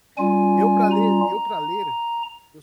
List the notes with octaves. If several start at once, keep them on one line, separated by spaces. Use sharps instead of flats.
G3 C#4 F4 G#5
A#5